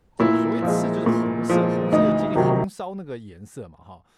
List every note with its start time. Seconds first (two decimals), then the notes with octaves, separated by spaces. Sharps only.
0.20 A#2 E4
0.62 F3 G#3
1.06 A#2
1.50 F3 G#3
1.92 D2 D#4
2.35 C3 D#3 F#3